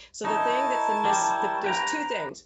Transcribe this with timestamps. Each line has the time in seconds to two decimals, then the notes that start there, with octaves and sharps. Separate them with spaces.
0.25 D#4 E4 A#4 C#5 A5
1.05 G3
1.64 B4 G5 A#5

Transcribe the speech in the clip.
So the thing that's the miss, the, there's two things.